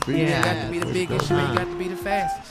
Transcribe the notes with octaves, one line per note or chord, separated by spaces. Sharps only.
E4
F4
G5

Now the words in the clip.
Speech. You ain't got to be the biggest, you ain't got to be the fastest.